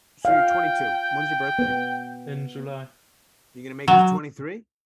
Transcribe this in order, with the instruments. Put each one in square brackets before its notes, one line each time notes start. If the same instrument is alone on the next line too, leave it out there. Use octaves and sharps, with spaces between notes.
[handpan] F5 [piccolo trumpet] G5
[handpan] B3
[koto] F#3